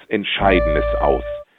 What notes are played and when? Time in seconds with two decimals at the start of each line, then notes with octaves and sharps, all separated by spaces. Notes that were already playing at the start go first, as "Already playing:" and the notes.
0.41 A1 D5